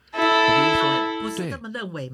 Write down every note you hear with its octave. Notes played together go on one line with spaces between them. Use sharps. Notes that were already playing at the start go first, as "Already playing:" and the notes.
E4 A4